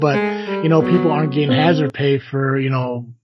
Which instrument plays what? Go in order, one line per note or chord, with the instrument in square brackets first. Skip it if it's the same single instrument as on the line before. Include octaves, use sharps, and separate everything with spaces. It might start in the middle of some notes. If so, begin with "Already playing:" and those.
Already playing: [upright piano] A3
[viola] G#3
G3
[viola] F#3 [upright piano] B3
[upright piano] C4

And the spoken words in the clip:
But you know people aren't getting hazard pay for you know